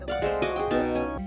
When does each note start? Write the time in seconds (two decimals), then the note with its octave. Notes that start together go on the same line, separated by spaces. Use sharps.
0.08 D5 F5 F#5
0.22 G#3 A3 C5
0.42 F#4 D#5 G#5 D6
0.56 G#4 G5
0.71 B2 D#4 A5
0.95 C#4 G#5